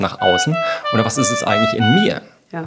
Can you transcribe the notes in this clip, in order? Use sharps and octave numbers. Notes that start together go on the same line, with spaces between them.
F#5
E5
D5
D5
E5
F#5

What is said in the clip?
nach außen oder was ist es eigentlich in mir? Ja.